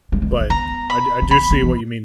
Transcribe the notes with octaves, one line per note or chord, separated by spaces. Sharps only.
G3
G#3
A3
A#3
B3 A#5
B5
A#3
B3 B5
B3
E3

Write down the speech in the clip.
but I, I do see what you mean.